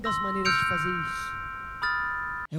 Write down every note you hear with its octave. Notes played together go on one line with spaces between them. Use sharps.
C6 E6 A#6
E6 F6 G6 C#7 D7 F7
B5 D#6 F6 A6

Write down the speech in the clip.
das maneiras de fazer isso é